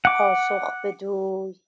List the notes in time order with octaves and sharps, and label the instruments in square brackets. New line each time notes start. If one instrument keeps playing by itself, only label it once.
[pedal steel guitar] F#5 D6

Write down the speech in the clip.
پاسخ بدوی